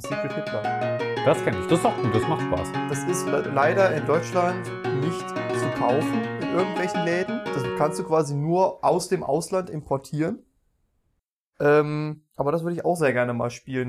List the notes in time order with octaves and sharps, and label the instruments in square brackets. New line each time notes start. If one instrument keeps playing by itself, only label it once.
[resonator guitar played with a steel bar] C#5
G#3 D#5
G#3
G#3
A#2 F#5
A#2 D#5
A#2 A#4
A#2 G#4
F#3
F#3
A#2 F#4
F#3 G#4
F#4
A#2
F#4
F#3 G#4
C#3
F#3
C#3 G#4
C#3
F#3
G#3
A#2
A#2
G#3
A#2
A#2
F#3
A#2
F#3
A#2 F#4
F#3
F#3
A#2 D#4
A#2 F#4
D#4
A#2 C#4
A#2 A#3
A#2 C#4
A#3
A#2
G#3 C#4
G#3 D#4
G#3 G#4
G#3 G#4
G#3
G#3
F#3 A#4
F#3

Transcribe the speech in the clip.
Secret Hitler. Das kenne ich. Das ist auch gut, das macht Spaß. Das ist le leider in Deutschland nicht zu kaufen in irgendwelchen Läden. Das kannst du quasi nur aus dem Ausland importieren. Ähm, aber das würde ich auch sehr gerne mal spielen.